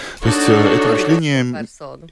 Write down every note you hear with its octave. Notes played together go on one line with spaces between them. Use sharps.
D4 D#4 F#4 A4 C#5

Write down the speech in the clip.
То есть, э, это мышление персону.